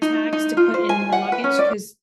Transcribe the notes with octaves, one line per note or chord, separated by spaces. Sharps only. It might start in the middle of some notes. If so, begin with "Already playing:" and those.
D#4
D#4
F4
C5
G#5
F#5
B4
C#4
D5